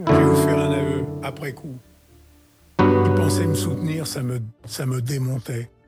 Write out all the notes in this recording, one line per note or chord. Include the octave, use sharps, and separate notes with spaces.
F#2 D3 A3 E4
G2 F#3 B3 F#4 B4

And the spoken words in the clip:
euh. Je vais vous faire un aveu après coup. Ils pensaient me soutenir, ça me ça me démontait.